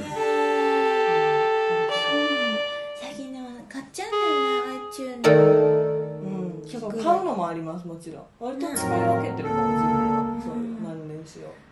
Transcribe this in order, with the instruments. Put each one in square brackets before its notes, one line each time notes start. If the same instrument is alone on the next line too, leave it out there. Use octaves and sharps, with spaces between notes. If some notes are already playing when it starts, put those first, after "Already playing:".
[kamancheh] G4 A4
D5
[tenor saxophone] G#4
[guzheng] D#3 A3 A4 A#4 D5 A#5
[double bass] F2 A2 [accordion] D#3 F#3 A#4
[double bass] C#2 A#3 [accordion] A4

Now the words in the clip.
へえうん。あるかそうなんだ。最近ね買っちゃうんだよね iTune の。らうん。曲そう。買うのもありますもちろん。割と使い分けてるかも自分は、うん。そういう何年しよ